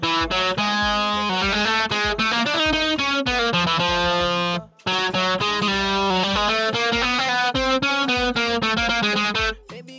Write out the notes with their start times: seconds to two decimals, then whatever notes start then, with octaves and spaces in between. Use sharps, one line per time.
0.03 E3
0.31 F#3
0.58 G#3
1.29 F#3
1.41 G3
1.52 G#3
1.65 A3
1.91 G#3
2.19 A3
2.31 A#3
2.46 D4
2.54 E4
2.59 D#4
2.73 D#4
2.99 C#4
3.26 B3
3.39 A#3
3.53 F3
3.67 E3
3.80 F3
4.87 F#3
5.14 F#3
5.41 G#3
5.62 G#3
5.68 G3
6.10 F#3
6.23 G3
6.36 G#3
6.48 A3
6.74 A#3
6.92 A#3
7.01 B3
7.18 C4
7.29 B3
7.55 C4
7.83 C#4
8.08 B3
8.36 A#3
8.63 A3
8.77 A#3
8.89 A#3
9.03 G#3
9.16 G#3
9.35 A3